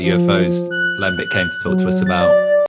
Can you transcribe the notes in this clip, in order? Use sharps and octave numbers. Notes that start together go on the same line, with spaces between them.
F3
F#6
F#3
A6
D5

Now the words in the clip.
UFOs, Lembit came to talk to us about